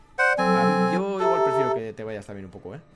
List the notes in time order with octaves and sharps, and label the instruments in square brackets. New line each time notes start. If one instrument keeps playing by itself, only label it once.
[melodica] C5 F#5 [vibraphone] D5
[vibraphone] F#3 A4 E6 [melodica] C4 G#5
[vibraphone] G4 E5 A#5 [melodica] A4